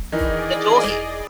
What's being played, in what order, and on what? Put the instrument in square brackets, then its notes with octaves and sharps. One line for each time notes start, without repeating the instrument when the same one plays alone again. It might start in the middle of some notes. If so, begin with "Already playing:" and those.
[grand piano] D#3 E3 D#4 [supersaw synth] G#4 D5 D#5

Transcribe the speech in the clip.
the toys.